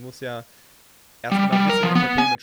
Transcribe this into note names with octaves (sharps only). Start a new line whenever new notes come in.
G3
G3
A#4
F3
B3
G#5